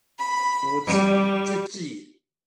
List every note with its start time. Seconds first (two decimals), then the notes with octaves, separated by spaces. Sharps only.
0.19 B5
0.87 G3